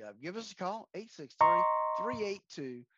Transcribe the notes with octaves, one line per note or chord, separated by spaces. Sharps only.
D#5 A#5 C6 C#6